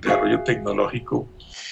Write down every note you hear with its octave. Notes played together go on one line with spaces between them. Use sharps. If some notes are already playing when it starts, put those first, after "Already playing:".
F#4 G#4 E5 F5